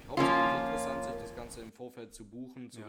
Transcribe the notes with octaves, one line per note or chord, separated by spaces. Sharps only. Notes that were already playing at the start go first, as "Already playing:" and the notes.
F3 A#3 C#4 F4